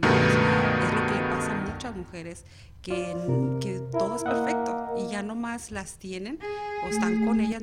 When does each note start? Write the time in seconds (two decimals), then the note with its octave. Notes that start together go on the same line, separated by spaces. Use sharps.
0.03 C#2 G2 B2 D#3 A3 B3
2.90 F4 D5
3.28 C3 A#4
3.94 E4 A#4
4.26 A#3 D#5 E5 F#5
6.41 G#4
6.91 A3